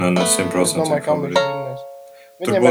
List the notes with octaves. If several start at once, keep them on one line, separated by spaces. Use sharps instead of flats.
A3 B3
A4 C#5 F5 A#5